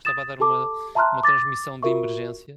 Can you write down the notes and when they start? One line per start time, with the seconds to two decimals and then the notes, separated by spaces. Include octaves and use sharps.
0.05 D#6 A6 E7
0.40 G4 A4 A5 D6
0.95 E5 A5 A#5 C6 F6 F#6
1.23 D6 A6 A#6
1.83 F4 F#4 A#4 E5 C#6